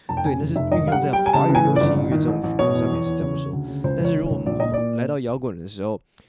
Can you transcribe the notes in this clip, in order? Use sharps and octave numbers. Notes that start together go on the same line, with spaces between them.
F1 A5
G5
C#3 G#5
F1
F1 E5
G#1 D#5
G3 F5
F#5
G3
G5
G3
G#5
C#3 A5
E3
G#5
C#3
G1 D5
A1
D#3
A1
A1
B2 C#5
E2
E2
E2
C#3
C#3
D2
C#3
C#2 C5
C#2 C#5
D#3
C#2 C#5
A#1 D5
A#2 D#5
A#2 D5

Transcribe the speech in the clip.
对，那是运用在华语流行音乐这种曲风上面是这么说。但是如果我们来到摇滚的时候，